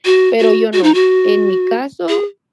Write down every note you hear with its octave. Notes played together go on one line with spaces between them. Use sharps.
F#4
F#4
F#4
D#4
F#4
G#4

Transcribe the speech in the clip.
Pero yo no. En mi caso,